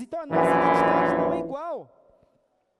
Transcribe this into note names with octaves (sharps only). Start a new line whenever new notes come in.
A#1 F#2 E3